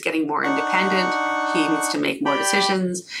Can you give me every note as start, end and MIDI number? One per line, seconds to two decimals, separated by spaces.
0.44 1.91 62
0.44 1.91 63
0.44 1.92 78
0.44 1.92 85
2.26 2.72 67
2.26 2.64 74
2.26 2.72 79
2.26 2.72 83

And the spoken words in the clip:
getting more independent. He needs to make more decisions.